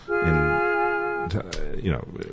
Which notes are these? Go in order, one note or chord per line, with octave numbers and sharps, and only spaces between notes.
F4 G#4 G#5 F6